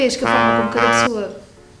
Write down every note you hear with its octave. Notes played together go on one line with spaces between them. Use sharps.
A#2
A#2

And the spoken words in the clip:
vês que a forma como cada pessoa